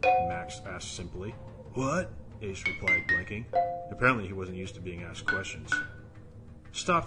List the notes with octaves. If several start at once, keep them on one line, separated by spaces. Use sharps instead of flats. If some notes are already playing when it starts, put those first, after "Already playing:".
C5 F#5 D#7
C#7
C7
A#6
C5 F5
F#6
F#6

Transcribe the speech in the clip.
Max asked simply. What? Ace replied, blinking. Apparently he wasn't used to being asked questions. Stop